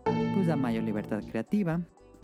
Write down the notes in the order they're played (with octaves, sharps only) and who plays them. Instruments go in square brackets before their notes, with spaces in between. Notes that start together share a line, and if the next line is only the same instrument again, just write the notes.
[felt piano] A#1 A#2 E3 [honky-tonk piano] A4